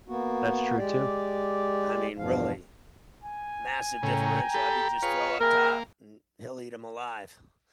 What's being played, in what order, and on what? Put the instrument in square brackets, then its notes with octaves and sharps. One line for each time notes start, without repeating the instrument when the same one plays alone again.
[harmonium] A#3 B3 F#4
G#3 G4 D5
E2 G2 B2 F3 F5
[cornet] G#5
[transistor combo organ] A2 C#3 [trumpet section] G5 A#5
[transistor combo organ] G4 A4 B5
[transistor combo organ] F4 B4 C#5 [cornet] G#4
[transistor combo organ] A#3 [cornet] G#4 [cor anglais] A#4 [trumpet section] E5 G5 B5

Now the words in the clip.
That's true too. I mean, really, massive differential. I'd be just throw up top and he'll eat him alive.